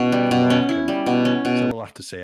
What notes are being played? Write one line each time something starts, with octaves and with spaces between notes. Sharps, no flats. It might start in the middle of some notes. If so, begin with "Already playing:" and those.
Already playing: B2 C#4 E4
G3
B2
C#4
E4
G3
B2
C#4
B2